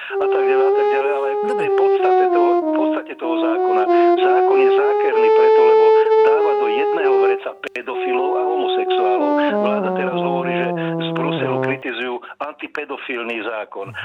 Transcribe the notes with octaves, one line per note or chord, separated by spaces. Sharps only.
G4
G#4
G#4
G4
F#4
F4
D#4
E4
F#4
F4
F#4
G4
G#4
A4
A4
G#4
G4
F#4
F#4
D4
G#3
F#3
F3
F3
E3
C3